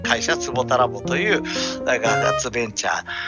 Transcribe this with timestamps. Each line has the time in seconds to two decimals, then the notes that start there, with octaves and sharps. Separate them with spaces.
0.04 A#3
0.28 F4
0.53 A#2
0.80 G4
1.05 F3
1.30 D#4
1.55 C4
1.80 C4
2.05 C#3 F5
2.23 D#5